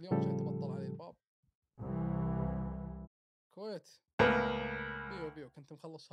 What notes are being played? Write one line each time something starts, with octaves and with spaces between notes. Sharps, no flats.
A2 C#3 F3 G3 G4 A4
C2 E3
C#2 A2 A#3 B3 B4